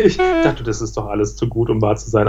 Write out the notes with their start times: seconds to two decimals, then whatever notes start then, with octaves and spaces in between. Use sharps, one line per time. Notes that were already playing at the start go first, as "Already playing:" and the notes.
0.19 F#4
0.33 E4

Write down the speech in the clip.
Ich dachte, das ist doch alles zu gut, um wahr zu sein.